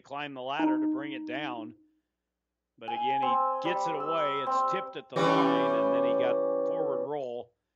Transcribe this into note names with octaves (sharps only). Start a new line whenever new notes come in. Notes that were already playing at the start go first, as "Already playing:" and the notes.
D#4
G#5
C4
G3
E6
C4
E3 G3 C#4